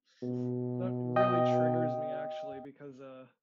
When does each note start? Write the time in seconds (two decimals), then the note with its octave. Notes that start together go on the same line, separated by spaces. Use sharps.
0.22 B2
1.16 D#5 G5